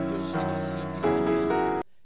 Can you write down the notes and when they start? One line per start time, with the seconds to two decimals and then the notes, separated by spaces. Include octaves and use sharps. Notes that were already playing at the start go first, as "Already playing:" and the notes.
Already playing: F#2 D#3 F#3 C#4 E4
0.33 F#2 D#3 F#3
1.03 E2 C#3 F#3 E4 G#4
1.27 E4 G#4
1.50 F#4 A#4